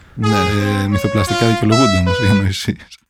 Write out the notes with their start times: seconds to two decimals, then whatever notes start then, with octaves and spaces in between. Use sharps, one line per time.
0.23 G#4
0.60 C4
0.92 C#5
1.28 F4
1.71 E5
2.07 B4